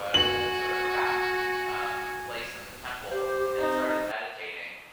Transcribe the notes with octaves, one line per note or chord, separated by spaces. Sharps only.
F#4 G#5 F#7
G4 C5
C4 D#4